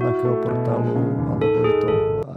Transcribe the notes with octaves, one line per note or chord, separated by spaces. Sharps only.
E4 F#4
A3
B2
G#3
C#3
D#2
D#3 A4
G#2 G#4
G#1 A4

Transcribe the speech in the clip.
onakého portálu, alebo je to